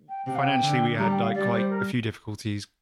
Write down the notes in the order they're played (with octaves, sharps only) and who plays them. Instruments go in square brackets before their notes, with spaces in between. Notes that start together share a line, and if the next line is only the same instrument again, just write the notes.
[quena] G5
[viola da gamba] C3 [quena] G5
[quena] F5
G5
[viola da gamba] D3
[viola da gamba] G3 [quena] A#5
[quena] G5
F5
[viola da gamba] G3 [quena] D5
[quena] C5
A#4